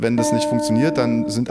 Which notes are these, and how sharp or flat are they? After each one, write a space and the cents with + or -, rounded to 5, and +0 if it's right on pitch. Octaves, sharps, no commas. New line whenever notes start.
D4 +40